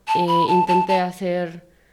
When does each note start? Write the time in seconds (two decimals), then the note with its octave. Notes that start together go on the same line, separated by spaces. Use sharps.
0.08 A5
0.27 B5
0.48 A5
0.68 A5
0.88 A5